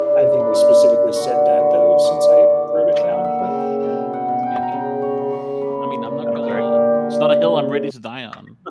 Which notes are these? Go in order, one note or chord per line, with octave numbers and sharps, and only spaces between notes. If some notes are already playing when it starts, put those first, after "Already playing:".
Already playing: C#3 D4 E4
A#3 E4
D4
E4
A#2
D3 F#4
D3
D3 D5
D3 D5
A#3 E5
F#5
E5
E5
C#3
G5
B2 G5
F#5
B2
G5
A#5
C#3 G5
C#5
C#3
C#5
A#3 B4
A#2
A#4
D3 G4
D3
C#3